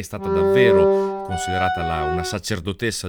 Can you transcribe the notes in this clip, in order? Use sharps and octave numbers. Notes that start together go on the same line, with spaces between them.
G3
F#5
F#4